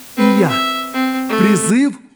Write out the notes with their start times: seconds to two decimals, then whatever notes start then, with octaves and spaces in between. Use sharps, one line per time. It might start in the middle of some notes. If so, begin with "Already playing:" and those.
0.17 C4 B4
0.49 E5
0.94 C4
1.29 A3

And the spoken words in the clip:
и я». Призыв–